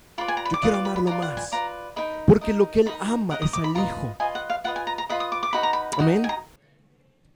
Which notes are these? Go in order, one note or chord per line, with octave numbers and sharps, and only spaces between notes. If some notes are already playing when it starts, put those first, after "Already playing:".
F4 B4 D5 B5
G#5
A#5
B5
D6
F4 B4 D5 D#6
D6
B5
B5
F4 B4 D5 A#5
F#5
G#5
F4 B4 D5 A#5
D#4 A#4 D#5 B5
D#4 A#4 D#5
D#4 A#4 D#5 B5
A#5
D#4 A#4 D#5 F#5
D#6
D6
B5
F4 B4 D#5 A#5
F4 B4 D#5 G#5
F#5
F5
F4 B4 D#5 F#5
G#5
A#5
A#5
F4 B4 D#5 B5
D#6
D6
D6
D#4 F#4 B4 D#5 B5
A#5
B5
B5
D#4 F#4 D#5
G#5
A#5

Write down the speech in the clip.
Yo quiero amarlo más. Porque lo que Él ama es al Hijo. Amén.